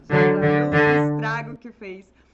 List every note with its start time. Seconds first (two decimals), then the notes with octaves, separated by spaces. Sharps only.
0.11 D3 F#3
0.43 D3
0.73 D3